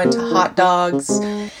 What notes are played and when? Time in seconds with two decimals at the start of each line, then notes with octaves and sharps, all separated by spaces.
0.04 C3 A#3
0.30 E3
0.57 F3
0.92 C#3
1.09 C3 G#3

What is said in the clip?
into hot dogs